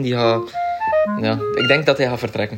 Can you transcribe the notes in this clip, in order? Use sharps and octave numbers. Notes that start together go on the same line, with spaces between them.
F4
F5
A5
D#5
G#3
C#4
G#4
F6